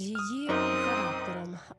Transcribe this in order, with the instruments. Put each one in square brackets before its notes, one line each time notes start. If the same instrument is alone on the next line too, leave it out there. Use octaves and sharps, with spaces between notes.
[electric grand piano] D#6 F6
[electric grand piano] F#2 D#4 A#4 [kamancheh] C4 D#6